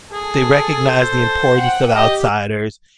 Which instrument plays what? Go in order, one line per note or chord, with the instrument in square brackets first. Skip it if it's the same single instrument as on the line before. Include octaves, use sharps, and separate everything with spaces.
[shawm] G#4 [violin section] A4
[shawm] C5
[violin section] F#5 G5
[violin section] G4 [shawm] D#5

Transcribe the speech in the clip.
they recognize the importance of outsiders